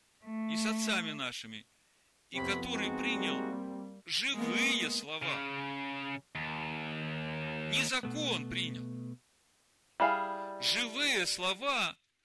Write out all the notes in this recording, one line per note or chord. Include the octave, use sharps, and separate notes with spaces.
A3
F2 C3 B3 C4 C#5 B5
G#3 D#4 F#4
G3 A#3
G#3 A#3 B3
C#3
D#2
B2 A3 B3
G3 E4 G#4 F5